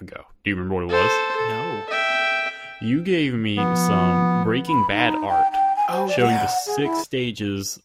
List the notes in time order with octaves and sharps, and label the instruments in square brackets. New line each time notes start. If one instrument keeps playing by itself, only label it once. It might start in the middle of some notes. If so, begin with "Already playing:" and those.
[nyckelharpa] A4 C5
A4
E5 G5
[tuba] F3 [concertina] B3
[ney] B5
D#4
G5
G5
G#5
C5
D5
F#5
G#4
E4